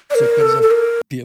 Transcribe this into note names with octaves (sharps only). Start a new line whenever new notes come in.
D5
A#4
A4
A4
A#4